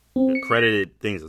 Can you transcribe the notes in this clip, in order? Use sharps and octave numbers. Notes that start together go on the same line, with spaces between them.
C4
C#7
A#6